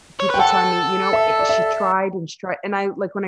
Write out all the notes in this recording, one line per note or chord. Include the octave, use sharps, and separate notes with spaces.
C#5
B4 G5
A4 F#5
E5
D5
E5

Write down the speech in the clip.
people telling me, you know, she tried and she tried, and I like when I